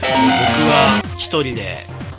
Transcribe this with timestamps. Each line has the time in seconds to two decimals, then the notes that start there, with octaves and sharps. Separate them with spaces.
0.04 C5 E5
0.15 C4 A#5
0.29 F5 F#5
0.47 A#2
0.70 E4 A#4
0.85 G#2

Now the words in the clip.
もう僕は1人で